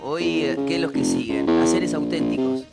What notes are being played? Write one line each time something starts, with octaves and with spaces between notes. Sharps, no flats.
E2
C#3
F1
C#2
E2
A#1
A#1
C3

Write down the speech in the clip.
Hoy, eh, ¿qué es los que siguen? A seres auténticos.